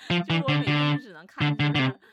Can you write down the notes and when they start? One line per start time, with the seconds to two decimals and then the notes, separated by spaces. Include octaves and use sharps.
0.10 F3
0.30 E3
0.49 D3
0.67 D3
1.41 D3
1.60 D3
1.75 D3
1.79 C3